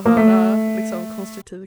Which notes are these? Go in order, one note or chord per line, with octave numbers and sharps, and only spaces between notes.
A#3
A3